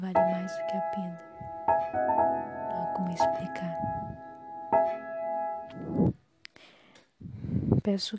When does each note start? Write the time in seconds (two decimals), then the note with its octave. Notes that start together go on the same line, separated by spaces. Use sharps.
0.15 E5 G#5
1.68 E5 G#5
1.93 D#5 F#5
2.08 A5
2.18 E5 G#5
3.20 E5 G#5
4.73 E5 G#5